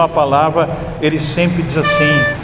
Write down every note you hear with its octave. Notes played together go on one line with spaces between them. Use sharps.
D5